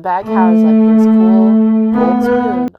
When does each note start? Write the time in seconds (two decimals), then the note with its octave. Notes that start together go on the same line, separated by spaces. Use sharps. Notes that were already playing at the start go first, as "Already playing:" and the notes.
0.24 A3
1.93 B3
2.22 B3